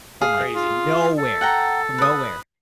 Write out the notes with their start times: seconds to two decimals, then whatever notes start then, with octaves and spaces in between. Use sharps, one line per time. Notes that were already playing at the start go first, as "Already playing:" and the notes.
0.21 G#4 F5
0.56 F4
1.18 A4
1.41 F#5 G5 A#5
1.98 B4 D#6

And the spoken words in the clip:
from like Crazy. nowhere, from nowhere,